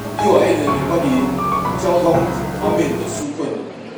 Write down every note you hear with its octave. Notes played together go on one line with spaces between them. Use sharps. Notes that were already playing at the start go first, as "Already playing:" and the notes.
Already playing: A2 G#3
A2 G#3 G#5
D2 C#3 F#3 C#6
D2 C#3 F#3
D6
C#6
C#2 B2 F#3 B5
C#2 B2 F#3
A2 F3 G#3